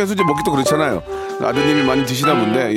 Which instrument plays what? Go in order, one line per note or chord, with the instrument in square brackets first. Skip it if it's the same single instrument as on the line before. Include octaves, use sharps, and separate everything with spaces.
[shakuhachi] G#5 [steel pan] C6
[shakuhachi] F#4 [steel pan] D5
[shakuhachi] G4
[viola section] A4 B4 G#5
[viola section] E3 F3 [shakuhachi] F#5 [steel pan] E6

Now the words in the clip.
해소제 먹기도 그렇잖아요. 아드님이 많이 드시나 본데,